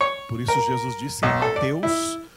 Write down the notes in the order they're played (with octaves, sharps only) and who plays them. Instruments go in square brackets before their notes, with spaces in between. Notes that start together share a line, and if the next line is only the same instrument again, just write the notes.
[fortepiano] C#5
A#4
B1
A4
D5
E4